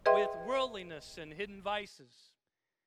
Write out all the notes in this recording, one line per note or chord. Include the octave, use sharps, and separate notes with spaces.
G#4 B4 D#5 E5 G5 C6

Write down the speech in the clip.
with worldliness and hidden vices.